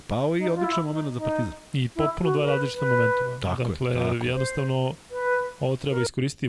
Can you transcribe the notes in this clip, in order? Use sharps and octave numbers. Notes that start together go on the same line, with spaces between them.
D#4
F4
E4
D#4
D#4
E4
F#4
A#4
B4
B4
C5
B4
A#4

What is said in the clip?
Pao i odličan moment za Partizan. I potpuno dva različita momentuma. Tako dakle, je, tako. jednostavno ovo treba iskoristiti.